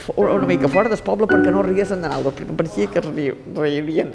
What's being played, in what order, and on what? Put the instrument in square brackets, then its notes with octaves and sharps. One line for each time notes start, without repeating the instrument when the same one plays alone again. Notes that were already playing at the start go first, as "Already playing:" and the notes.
[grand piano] D#4 C5
C#3 C4
B6 D#7
[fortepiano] G2 F#4 F#6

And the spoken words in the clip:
una mica fora del poble perquè no riguessin de naldos, perquè em pareixia que reirien